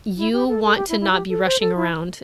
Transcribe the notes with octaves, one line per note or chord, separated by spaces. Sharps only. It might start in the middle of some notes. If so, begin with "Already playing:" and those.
E4
G4
A4
A4
G4
E4
E4
G4
A4
C5
A4
E4